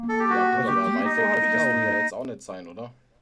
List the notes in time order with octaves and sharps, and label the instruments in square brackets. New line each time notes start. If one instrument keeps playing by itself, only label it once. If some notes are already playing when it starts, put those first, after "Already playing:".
Already playing: [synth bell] A#3
[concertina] A4
G4
F#4
G4
D#4